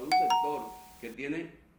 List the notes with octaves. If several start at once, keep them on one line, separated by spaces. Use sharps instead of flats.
F#5
A#5